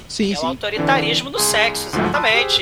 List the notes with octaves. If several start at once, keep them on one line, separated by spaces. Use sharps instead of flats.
D3 E3 C4 D4
C2 G#4 C6
D2 G#2 F3 F#3 A3
A5 B5 C6 D#6 E6 F#6
G4 G#4 C5